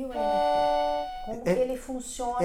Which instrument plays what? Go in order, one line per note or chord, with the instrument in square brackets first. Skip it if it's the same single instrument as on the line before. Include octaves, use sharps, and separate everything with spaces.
[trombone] D4 [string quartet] F#5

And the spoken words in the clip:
E o NFT? Como é, que ele funciona?